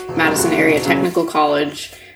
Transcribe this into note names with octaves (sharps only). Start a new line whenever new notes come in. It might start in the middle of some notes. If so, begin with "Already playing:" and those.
Already playing: F#4
E1
D2 C#3 G3
D2 F#4
C#3 E3
E1
C#3 F#3 C#4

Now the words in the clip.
Madison Area Technical College.